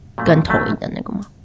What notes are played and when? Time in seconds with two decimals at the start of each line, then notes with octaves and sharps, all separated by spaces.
0.18 A#2 F#3 A3 C#4
0.48 A#2 F#3 A3 C#4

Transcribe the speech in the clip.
跟投影的那个吗？